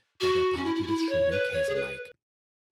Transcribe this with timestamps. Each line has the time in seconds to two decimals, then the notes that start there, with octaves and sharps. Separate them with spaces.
0.20 F#4
0.57 C#4
0.64 E4
0.75 E4
0.83 F#4
0.87 E4
0.98 E4
1.09 C#5
1.31 B4
1.53 C#5
1.69 G#4
1.75 B4